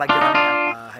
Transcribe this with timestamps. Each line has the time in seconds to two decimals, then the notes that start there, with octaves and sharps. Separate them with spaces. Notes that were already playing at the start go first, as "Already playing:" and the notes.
0.09 D4 F4
0.21 D#4
0.35 D4 F4